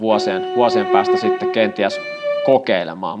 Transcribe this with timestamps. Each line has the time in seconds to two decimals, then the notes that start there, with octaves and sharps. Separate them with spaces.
0.10 F#4
1.91 D5